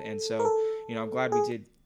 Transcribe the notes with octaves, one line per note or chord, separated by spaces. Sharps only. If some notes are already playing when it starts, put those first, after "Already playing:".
Already playing: A4
A#4
A4
G#4